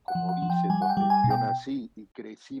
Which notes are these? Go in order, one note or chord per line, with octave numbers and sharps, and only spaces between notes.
F#5
F3
F#5
F3
G5
G3 G#5
F#5
G5
G3
G#5
B2
G5